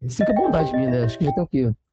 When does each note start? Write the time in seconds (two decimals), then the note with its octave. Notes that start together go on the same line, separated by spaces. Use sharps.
0.21 D#5
0.29 E5
0.36 G5
0.44 D#4 G#4 A#4 C#5 G#5
0.59 G4 G5
0.74 D#5
0.88 E4 E5
1.03 E4 G4 C#5 E5
1.27 G5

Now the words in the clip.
Cinco é bondade minha, né? Acho que já tem o quê?